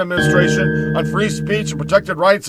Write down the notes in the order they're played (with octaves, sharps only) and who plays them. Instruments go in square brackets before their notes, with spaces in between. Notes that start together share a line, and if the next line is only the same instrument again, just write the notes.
[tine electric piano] D2 D#3 G6 G#6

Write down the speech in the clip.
administration on free speech and protected rights